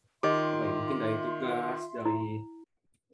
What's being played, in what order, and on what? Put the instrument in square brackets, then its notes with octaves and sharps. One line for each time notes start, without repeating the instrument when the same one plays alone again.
[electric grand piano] D#3 D6 [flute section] F4 E5 C6 [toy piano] G4 D#5
[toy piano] E4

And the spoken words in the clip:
apa ya mungkin dari tugas dari